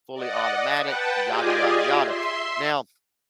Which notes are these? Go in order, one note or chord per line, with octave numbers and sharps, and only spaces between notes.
D5 D#5 F#5
B4 F#5 G5 A5
F4 G4 G#4 D5 D#5 G#5
E5 C6